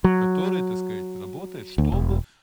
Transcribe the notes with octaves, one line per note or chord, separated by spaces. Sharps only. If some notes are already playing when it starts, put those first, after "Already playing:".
F#3
D2
E1